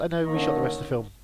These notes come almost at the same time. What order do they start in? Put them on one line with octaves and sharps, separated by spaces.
D#3 A#3 C#4 D3